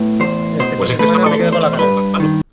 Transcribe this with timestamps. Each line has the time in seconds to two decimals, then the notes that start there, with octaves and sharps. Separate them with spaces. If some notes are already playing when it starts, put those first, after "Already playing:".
Already playing: A2 B3
0.20 E2 C5
0.59 B2 C5
0.99 A3 B4
1.26 A4
1.39 E2
1.52 C5
1.79 G2 B4
2.20 D#3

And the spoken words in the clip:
eh, Mira, este Pues fin este de semana sábado, me quedé con las este ganas.